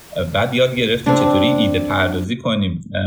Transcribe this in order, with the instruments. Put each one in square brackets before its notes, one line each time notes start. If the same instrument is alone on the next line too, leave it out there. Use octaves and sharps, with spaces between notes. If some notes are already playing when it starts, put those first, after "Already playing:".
[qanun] C4 D4